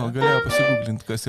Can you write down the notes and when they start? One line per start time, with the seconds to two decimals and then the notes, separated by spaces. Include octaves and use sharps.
0.21 A#4
0.49 D5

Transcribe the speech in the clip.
ne? galėjo pasigūglinti, kas